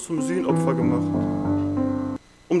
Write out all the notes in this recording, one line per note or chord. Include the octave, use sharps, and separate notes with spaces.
C4
E3
G2
G1
G2
C4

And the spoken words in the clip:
zum Sühnopfer gemacht, um